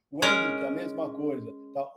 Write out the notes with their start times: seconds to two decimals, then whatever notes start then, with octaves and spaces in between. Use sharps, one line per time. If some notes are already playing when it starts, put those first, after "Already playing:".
0.22 G#3 C#4 A#4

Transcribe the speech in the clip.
O Hendrick, a mesma coisa. Tá?